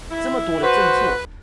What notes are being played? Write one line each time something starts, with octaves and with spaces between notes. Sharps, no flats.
E4
F#4 B4 C5